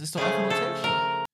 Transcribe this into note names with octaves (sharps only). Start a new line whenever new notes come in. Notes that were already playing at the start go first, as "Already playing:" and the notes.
C#3 F3 A3 G#4
A4
A#4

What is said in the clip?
ist doch einfach nur Zellstoff.